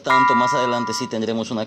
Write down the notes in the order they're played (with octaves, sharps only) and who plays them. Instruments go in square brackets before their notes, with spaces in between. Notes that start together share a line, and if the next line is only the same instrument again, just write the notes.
[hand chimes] B5 D6 F6 A#6 C7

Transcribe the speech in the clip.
tanto, más adelante sí tendremos una